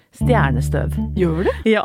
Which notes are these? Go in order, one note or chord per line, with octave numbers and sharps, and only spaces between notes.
D2 D3 A3
A3
F#3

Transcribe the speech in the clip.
stjernestøv. Gjør du? Ja.